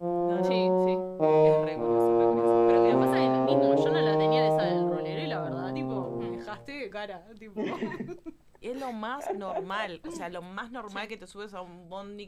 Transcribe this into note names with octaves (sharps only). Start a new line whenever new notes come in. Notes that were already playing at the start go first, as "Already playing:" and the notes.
Already playing: F3
F#3
D#3
A#2
A#2
C3
C#3
D#3
F3
D#3
C3
A#2